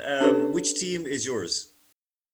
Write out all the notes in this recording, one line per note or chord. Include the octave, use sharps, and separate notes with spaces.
C#4 D4 G4 A4 B4 C#5